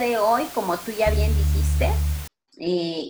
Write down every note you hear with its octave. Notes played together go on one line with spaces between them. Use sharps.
D2